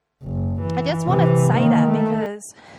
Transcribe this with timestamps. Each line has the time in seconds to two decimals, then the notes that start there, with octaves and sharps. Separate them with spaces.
0.23 F#1
0.61 E3
1.07 C3 E3
1.53 D#3 A#3
1.87 A3